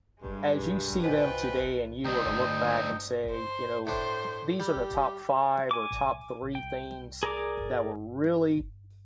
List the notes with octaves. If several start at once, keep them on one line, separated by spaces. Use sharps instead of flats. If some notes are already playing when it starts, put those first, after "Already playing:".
G2 G3 G#3
F4 F#4 B4 C5 D#5 G5 G#5
D2 F#3 D#4 G5
C5
A2 D4 C5
G3 G4
G#5 D6
G5
G#4 A#4 D5 A#5 D6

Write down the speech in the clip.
as you see them today and you were to look back and say, you know, these are the top five or top three things that were really